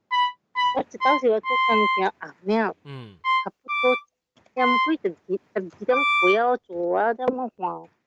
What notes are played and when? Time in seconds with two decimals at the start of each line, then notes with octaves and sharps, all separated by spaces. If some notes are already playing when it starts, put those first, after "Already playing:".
0.12 B5
0.56 B5
1.01 C6
1.46 C6
3.25 C6
3.69 D6
4.58 C6
5.93 D6